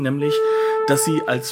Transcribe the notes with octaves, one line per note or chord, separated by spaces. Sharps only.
A4